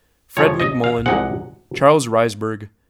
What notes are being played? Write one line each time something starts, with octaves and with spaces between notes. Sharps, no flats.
F2 C3 F3 G#3 C#5
D#5
F5
C2 C3 F3 G#3 F#5